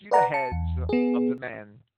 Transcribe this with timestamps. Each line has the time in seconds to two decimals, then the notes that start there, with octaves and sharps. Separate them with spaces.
0.11 B4 D5 F#5 A#5
0.34 A5 C#7
0.52 E2
0.89 B3 G#4